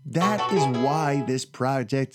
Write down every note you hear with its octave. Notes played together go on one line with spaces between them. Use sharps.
B2 F#4 A4
F#4 A4
A4
B2 E4 G#4
E4 G#4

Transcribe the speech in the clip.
that is why this project